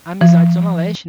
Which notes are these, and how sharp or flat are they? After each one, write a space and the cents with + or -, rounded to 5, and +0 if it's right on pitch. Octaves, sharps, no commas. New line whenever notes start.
F3 -35